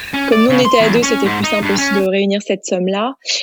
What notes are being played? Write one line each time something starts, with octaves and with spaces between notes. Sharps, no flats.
C#4
D5
C#3
C6
E2
C#4
G#2
D#4
G2
C#4